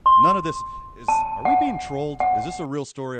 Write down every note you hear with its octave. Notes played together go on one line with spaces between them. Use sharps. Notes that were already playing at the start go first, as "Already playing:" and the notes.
C6
A5
F#5
F#5